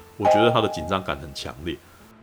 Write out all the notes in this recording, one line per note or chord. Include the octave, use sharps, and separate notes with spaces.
C5 D#5 G5 G#5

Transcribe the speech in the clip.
我觉得他的紧张感很强烈，